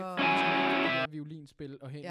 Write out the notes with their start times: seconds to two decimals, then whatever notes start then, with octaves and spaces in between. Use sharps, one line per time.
0.19 C#4 E4 F#4 G#5
0.85 C3 D#3 E5